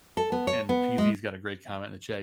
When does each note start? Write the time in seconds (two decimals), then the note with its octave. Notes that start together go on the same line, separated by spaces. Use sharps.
0.17 A4
0.32 B3
0.47 C#5
0.69 B3
0.98 G#3